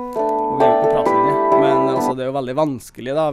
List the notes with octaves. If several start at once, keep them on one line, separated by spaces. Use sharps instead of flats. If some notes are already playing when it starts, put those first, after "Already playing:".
Already playing: B3 B4
A3 D4
A3 D4 D5 G5
A4
G3 E4 G4 B4
G3 E4
G3 B3 D4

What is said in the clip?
Og vi er jo ikke noen pratelinje. Men altså, det er jo veldig vanskelig, da.